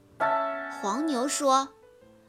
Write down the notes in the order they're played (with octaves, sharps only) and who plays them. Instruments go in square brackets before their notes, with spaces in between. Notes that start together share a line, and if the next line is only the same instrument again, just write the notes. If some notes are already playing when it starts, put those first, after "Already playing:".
[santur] C#4 E5 F#5 A5